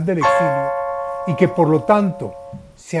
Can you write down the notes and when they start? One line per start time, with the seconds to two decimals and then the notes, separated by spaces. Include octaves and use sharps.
0.21 C#5 F5 A5 C6 C#6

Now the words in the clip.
del exilio, y que por lo tanto se